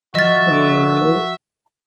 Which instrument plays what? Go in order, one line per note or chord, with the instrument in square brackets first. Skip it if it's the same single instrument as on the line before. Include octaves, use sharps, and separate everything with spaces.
[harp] F3 F6 [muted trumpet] F#4 [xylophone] D#5 A6 [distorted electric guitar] E5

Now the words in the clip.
uh,